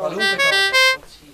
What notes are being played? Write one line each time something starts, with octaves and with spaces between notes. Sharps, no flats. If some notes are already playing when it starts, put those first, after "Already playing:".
G4
C#5
G4
C5